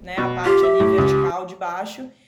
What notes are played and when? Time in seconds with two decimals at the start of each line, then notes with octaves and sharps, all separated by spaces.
0.18 B2
0.45 F4 G4
0.63 E5
0.80 A2
0.98 C#2